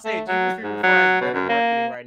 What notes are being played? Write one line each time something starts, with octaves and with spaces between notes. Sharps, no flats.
A3
F#3
G#2
F#3
B2
F#2
A#3